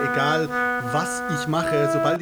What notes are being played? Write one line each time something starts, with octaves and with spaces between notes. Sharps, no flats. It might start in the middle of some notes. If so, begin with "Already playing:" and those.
Already playing: B3
B3
B3
E4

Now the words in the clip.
egal was ich mache, sobald